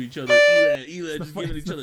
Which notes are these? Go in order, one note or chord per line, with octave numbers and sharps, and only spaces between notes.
D5